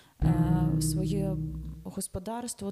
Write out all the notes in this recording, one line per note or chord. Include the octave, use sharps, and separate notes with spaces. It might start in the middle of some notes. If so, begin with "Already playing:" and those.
B1 D#3 E3